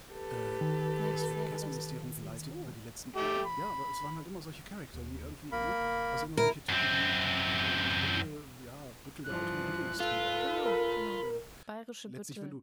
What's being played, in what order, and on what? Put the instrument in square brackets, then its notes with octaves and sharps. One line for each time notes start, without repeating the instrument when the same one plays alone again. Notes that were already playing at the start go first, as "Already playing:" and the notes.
[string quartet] G4 A4 B4
[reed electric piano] D#3
[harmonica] A3 G4
B5
[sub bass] D#2
[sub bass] A#1 [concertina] A#3 A#4 B5
[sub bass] F#1
[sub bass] A#2 [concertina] E4 [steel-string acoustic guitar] A#4
[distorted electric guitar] F#2 C4
[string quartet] G2 E3 F3 [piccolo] F#6
[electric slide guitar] F4 [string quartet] A4 B4
[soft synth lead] A#4 [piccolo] B5